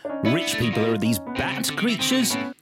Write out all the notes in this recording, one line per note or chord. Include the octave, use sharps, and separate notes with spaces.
D4
C#4 D#4
B3 D4 E4
B3
A3
D#3
B2 D#4 F4
C#4 D#4
B3
B2 C4
C3
C#3
D3
D#3
E3
D#3 C4
D3
B2
A2 B3 C#4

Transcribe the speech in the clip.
rich people who are these bat creatures.